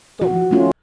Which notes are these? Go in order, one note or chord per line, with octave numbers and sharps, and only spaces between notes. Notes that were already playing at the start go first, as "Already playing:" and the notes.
F3 F#4
A3 C#4 F4